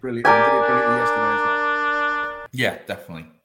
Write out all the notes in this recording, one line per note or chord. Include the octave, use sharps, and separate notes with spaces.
G4 A#4 D5 G#5
D4